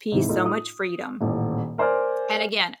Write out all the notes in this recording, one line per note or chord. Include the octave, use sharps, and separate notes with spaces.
G#2 C3 E3
A2 A3 D#4 F4
D#6
D#1 A1
A#4 C5 D5 G#5 F6